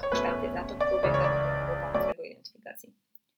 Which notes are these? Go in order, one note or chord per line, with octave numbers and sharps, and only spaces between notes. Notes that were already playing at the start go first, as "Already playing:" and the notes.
C#5
E2 B2 A3 C#4 B4
D5
C#2 C#3 E3 D5
C#5
D5
F#3 A3 C#4 D5